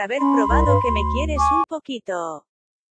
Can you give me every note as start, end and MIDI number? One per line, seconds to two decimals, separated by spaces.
0.18 0.43 61
0.18 1.22 83
0.18 1.22 84
0.48 0.63 36
0.66 0.77 43
0.82 1.54 38
1.37 1.61 80
1.37 1.61 85
1.37 1.61 86